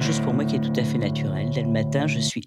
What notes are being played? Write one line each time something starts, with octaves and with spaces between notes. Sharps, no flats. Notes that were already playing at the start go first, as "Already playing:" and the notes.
D2 A2